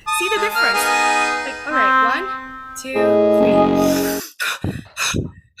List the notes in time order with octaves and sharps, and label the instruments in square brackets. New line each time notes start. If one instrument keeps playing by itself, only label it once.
[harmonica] A5 D#6
G#3 A5
A#3 F6
B3 D#4 G#4
[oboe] C4
[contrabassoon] A2 [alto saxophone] G#4 [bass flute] D#5
[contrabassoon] F#1